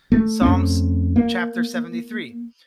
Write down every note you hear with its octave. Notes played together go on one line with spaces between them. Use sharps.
A3
F2 A3 C4 C#4
A#3